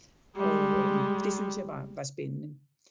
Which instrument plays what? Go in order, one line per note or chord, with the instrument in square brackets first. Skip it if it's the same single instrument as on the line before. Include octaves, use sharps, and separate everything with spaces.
[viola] G3 G#3